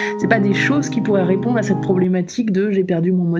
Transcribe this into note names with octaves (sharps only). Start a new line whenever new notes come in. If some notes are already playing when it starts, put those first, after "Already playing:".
Already playing: G#3 A#5
C3
D#3
C3
G#3
C3
D#3 G#5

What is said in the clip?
c'est pas des choses qui pourraient répondre à cette problématique de j'ai perdu mon mot